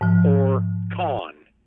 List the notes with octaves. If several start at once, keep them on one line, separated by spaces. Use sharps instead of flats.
G#2 F3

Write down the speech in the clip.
or con,